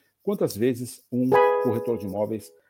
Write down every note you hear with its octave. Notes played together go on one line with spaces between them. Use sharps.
G#4 B4 G#5 B5